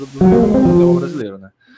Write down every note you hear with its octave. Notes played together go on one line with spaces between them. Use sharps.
F#3
A#3
G#3
C4
F3